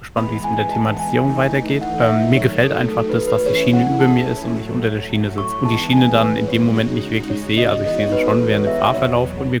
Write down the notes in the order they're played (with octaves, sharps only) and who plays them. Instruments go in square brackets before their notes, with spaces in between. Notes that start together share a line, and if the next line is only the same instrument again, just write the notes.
[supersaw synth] E3 G#3 B3 [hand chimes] B5
[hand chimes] G#5
A5
G#5
[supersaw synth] E3 A3 D#4
[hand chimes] F#5
E5
[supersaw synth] D#3 F#3 A3 [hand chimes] C#5
[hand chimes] A4
A4
B4
B4
[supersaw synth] E3 A3 C#4 E4 G#4 [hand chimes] C#5
[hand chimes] F#5
A5
[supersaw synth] A2 F#3 A3
[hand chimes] C#6
[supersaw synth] G#2 E3 G#3 B3 [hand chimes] A5
[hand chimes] G#5
B4
C#5
[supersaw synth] C#3 G#3 D#4 F#4
[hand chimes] C#5
D#5
[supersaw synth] E3 G#3 B3 D#4 F#4 [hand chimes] D#5
[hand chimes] C#5
B4
A4
B4
C#5
E5
C#5
[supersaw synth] E2 B2 F#3 B3 [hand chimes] C#5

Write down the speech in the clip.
gespannt, wie es mit der Thematisierung weitergeht. Ähm, mir gefällt einfach das, dass die Schiene über mir ist und ich unter der Schiene sitze und die Schiene dann in dem Moment nicht wirklich sehe. Also ich sehe sie schon während dem Fahrverlauf und mir